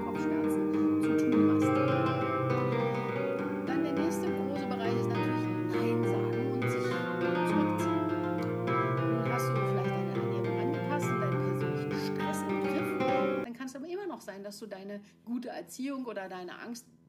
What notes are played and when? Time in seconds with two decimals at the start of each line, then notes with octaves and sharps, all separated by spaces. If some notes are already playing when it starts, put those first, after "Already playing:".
Already playing: G2 A#3
0.15 D#3
0.44 G2
0.74 G#2
1.03 D#3
1.32 G#2
1.62 C3 C4
1.75 C#4
1.88 E3 C4
2.06 C4
2.21 C3
2.50 G3 B3
2.72 A#3
2.80 G3
2.94 B3
3.08 B2
3.16 C#4
3.39 G2
3.67 E3
3.97 G2
4.27 G3
4.56 G3
4.84 A#2
5.14 F#3 D#4
5.44 F#3
5.74 A#2
6.03 G3
6.33 G3
6.62 B2
6.84 F#4
6.91 F3 F4
7.21 F3 D4
7.35 D#4
7.49 G#2
7.79 F3 E4
8.09 F3
8.23 F4
8.38 A#2
8.67 C3 E4
8.97 E3
9.25 C3
9.56 G3
9.84 G3
10.15 A#2
10.44 F3
10.74 F3
11.02 C3
11.32 G2
11.61 D3
11.91 G2
12.19 G3 D#4
12.49 G3
12.64 C#4
12.78 B2
13.00 C4
13.08 G3 C#4